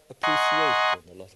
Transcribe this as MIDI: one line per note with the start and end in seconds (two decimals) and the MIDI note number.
0.23 0.94 75
0.23 0.94 78
0.23 0.94 80
0.23 0.94 82
0.23 0.94 84
0.23 0.94 85